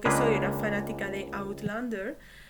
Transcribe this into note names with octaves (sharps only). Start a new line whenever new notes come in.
C#2 G#3 A#3 D4 G#4 B4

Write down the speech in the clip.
que soy una fanática de Outlander,